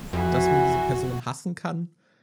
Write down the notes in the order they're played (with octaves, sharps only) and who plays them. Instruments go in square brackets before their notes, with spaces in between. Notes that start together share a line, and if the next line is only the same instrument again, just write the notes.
[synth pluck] F2 [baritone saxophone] E3 [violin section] F#4